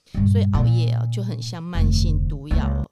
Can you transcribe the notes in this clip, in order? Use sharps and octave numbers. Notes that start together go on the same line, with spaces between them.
G2 A#2
A#2
F1 D2
C#2 A#3